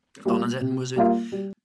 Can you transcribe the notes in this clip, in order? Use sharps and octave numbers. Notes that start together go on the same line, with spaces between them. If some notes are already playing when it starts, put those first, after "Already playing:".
G3 A#3 F4
C3
G3 A#3 F4
G3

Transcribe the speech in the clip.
Auf der anderen Seite muss halt,